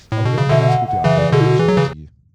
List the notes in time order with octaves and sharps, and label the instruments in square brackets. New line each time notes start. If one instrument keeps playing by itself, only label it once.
[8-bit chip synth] A2
B2
C#3
[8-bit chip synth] B2 D3 [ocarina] E5
[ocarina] E5
F#5
F#5
[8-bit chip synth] C#3 E3 [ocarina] E5
[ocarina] D5
[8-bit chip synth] B2 D3 [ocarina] G#4
[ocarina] E4
F#4
[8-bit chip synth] E3 [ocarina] G#4
[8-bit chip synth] F#3
C#3 E3